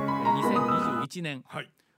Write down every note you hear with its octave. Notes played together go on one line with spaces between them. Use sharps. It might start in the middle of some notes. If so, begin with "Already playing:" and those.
Already playing: C#3 G#3 C#4 C#6
B5
A#5
A#2 G#3 B3 B5
D#6
E6
F#6